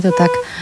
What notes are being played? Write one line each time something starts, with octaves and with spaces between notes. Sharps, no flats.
B4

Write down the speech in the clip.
to tak.